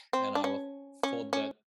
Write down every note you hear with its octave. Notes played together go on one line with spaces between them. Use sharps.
C4
D4
C#4
C#4
C#4